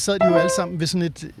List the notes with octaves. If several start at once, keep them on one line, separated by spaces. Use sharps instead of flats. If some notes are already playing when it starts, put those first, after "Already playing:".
E5
E4
C5